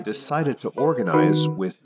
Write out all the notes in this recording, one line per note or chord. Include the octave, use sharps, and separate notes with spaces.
B4
D#3 F#4 B4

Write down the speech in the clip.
decided to organize with